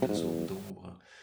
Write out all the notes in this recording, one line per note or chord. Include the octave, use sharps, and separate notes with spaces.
C3
G#2
E2